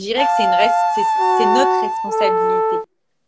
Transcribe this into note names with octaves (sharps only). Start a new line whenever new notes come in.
F5 A5
F#4
A4